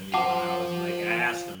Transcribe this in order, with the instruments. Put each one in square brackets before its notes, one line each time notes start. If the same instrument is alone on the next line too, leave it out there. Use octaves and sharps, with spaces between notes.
[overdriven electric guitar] F4 C5 [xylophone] F#5 A5 D6